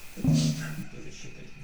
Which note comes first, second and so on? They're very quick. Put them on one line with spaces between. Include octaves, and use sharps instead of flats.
C4 D#3 A#3